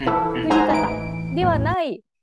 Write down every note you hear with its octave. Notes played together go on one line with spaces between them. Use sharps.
E3 E4 A4
G#2 F#3 C5 G#5 A#5
A1 E3 D#4 D7
B1 E2 A2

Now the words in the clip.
作り方ではない